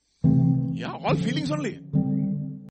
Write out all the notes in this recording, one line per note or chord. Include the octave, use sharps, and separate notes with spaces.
C3 E3 A3 C4
D3 F3 A#3 C#4
D3 G3 C4